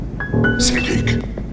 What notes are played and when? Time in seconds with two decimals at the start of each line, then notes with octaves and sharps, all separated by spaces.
0.20 G#6
0.33 D#1
0.44 F#6
0.59 B3
0.78 E7
0.92 D#1
1.05 D#1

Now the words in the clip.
C'est le duc.